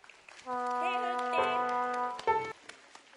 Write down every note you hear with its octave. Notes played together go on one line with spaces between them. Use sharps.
B3
A4 C5
A4